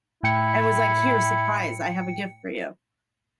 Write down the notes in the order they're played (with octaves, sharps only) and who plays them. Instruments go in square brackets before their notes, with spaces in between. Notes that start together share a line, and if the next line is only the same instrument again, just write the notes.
[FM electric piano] A2 G5 C#7 [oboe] E4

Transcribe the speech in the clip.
and was like, Here, surprise, I have a gift for you.